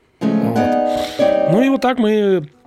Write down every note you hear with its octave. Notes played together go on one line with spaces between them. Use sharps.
C#3 F3 G#3 A3
B3 D#4 G#4 D5 F#5
G3 C4 D#4 C#5 D5